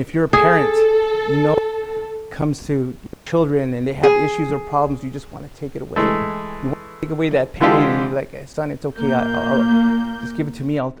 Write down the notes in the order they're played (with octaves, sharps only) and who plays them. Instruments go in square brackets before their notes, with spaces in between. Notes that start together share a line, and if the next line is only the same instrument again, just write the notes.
[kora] G#4 [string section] A4
[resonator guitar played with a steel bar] G#4
[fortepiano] E3 G#3 A3
D3 E3 G#3 F4 G4 A4
[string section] A#2 A#3 G6